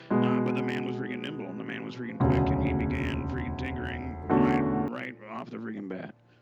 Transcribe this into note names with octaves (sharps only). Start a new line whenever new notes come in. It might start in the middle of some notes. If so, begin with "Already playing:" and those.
B2 G#3 B3
E1 D2 C#3 F#3
E2 D3 A3 C#4 F#4